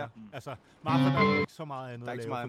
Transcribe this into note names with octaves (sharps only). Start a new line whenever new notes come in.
C#3 C4
G2 G3 A4 C6 C7